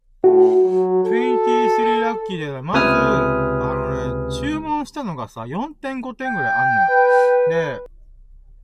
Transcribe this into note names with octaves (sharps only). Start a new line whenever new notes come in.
A2 F#4
F#3
A4
C#2 C3 B4 G#5 D#6 F6
G5
B4